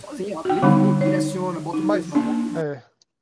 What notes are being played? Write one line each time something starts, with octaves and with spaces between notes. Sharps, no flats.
F#4 G5
D3 G3 B3 D4 D#4 B5
D#4 C#5
D#4
A#3 D4